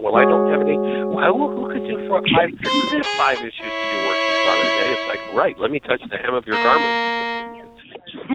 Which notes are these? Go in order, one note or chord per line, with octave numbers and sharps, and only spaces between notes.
G#3 F#4 G#4 C#5
C5
G#4
E4 C#5
A#3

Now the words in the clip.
Well, I don't have any. Well, who, could do four, five? Have five issues to do worksheets on in a day. It's like right. Let me touch the hem of your garment.